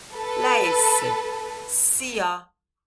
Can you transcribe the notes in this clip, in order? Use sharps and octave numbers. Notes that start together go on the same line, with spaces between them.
A4 B4